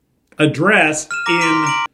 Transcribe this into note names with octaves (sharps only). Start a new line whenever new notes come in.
F6 D#7 E7
A#5 D6 A#6
C6 D6 F6 B6 D7 F7
A#5 D7 F#7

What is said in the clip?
addressed in